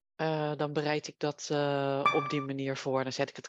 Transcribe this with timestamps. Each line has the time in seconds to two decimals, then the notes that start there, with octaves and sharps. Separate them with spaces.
2.06 D6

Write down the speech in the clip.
uh, dan bereid ik dat uh, op die manier voor en dan zet ik het